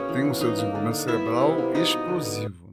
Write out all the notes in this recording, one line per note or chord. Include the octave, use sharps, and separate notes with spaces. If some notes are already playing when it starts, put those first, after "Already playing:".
Already playing: B2 A#3 C#4 G#4 C#5
E3
B3
E3 D#4 D#5
A#3
D3
A#3
B3 E4 E5
G3
C3
A#3
B2 D#4 D#5
B3
D3
B3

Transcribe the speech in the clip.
tem o seu desenvolvimento cerebral explosivo.